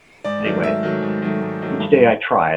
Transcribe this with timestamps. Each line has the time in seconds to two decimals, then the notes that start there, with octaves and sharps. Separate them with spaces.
0.24 G#2 D5
0.44 D#3 F#3 A3
0.63 G#2 E5
0.83 D#3 F#3 A3
1.02 G#2
1.22 D#3 F#3 A3
1.42 G#2
1.62 D#3 F#3 A3
1.80 G2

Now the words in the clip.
anyway, each day I try.